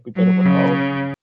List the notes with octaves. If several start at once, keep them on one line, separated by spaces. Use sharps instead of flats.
F#3
C#3